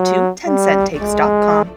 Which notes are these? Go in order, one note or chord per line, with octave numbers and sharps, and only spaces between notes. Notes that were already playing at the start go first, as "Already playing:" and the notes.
Already playing: F#3
G3
G#3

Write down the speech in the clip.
to 10centtakes.com